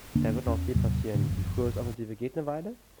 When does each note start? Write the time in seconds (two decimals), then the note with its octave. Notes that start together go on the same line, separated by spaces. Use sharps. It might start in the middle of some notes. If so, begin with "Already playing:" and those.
0.15 E1 D3 A#3 D4
0.46 E2 C#4
0.74 D#2 A2 C3 F#3
1.15 A2 D3
1.29 G1 F2